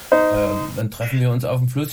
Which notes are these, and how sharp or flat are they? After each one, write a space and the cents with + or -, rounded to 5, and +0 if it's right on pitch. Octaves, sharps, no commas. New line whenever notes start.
D#4 +0 C5 -30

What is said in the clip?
Äh, dann treffen wir uns auf dem Fluss.